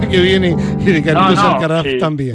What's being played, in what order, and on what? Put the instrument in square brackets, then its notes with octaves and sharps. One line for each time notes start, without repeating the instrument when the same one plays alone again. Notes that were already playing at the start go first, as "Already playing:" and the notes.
Already playing: [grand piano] F#1 E2 C3 G3 C4
D2 D3 G3
C3 G3 D4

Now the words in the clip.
que viene y de Carlitos no, Alcaraz también.